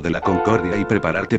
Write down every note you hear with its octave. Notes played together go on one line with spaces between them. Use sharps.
F4 A4 B4 F#5 A5